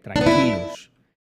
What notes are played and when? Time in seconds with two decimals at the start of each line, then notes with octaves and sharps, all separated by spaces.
0.16 D4
0.21 B3
0.26 E4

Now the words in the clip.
Tranquilos.